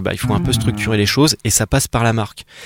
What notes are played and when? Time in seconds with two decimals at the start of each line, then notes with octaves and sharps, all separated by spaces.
0.23 B2
0.34 F3
0.44 C3
0.54 A2
0.65 G#2